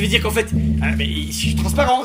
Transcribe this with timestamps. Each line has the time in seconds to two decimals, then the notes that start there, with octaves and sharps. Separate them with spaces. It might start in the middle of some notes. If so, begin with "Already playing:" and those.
Already playing: D#2 D#3 F#3 A3
0.52 D#2 D#3 F#3 A3
1.43 D#2 D#3 F#3 A3